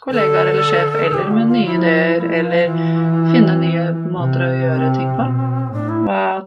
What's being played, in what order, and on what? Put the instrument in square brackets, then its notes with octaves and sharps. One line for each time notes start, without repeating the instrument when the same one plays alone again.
[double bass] D3 [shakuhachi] A4
[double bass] D3 [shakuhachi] G4
[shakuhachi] F4
F4
[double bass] F3 [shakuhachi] E4
[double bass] F3 [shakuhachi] F4
[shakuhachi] E4
F4
[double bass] E3 [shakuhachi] F4
[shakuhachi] E4
C4
[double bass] C3
[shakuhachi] C4
[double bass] B2
[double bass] A2 [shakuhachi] D4
[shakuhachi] E4